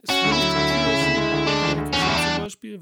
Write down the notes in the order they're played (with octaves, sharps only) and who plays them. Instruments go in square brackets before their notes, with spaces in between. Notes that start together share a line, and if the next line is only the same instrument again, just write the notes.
[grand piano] C#4 [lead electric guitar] F#4
[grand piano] D2
[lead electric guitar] E4
[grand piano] F#3
D2
C#4
C#3
D2
G#3
D2
[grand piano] G#3 [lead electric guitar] D4
[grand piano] D2
D2
[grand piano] E2 [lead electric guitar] C#4
[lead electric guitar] F#4
[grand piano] E2 [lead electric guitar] E4
[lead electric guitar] D4